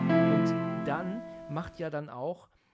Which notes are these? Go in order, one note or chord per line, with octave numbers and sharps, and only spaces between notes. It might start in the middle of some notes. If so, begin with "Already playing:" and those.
Already playing: C3 F3 A3 C4
E4